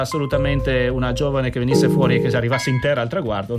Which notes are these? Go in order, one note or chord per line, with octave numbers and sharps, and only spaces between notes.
C6
G#1 C5
D#3 F#3 G#4 A#4
B5 G#6 C7 C#7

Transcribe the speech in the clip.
assolutamente una giovane che venisse fuori e che arrivasse intera al traguardo.